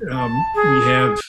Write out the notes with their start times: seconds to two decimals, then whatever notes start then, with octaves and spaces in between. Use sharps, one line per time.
0.16 A5
0.55 G#4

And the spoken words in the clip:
um, we have